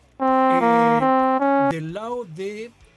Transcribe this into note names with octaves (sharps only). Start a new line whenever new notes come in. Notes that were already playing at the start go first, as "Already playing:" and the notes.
C4
A#3
C4
C#4